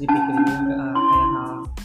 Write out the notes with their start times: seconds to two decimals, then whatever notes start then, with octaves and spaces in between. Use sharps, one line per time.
0.09 C#4 A5
0.37 C#4
0.66 C#5
0.95 E4 C6
1.24 E4